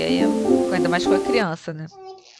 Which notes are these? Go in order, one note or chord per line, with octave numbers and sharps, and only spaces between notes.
C4
A3 D4
G4
C4 F4
C4 F4
D4 G4
G4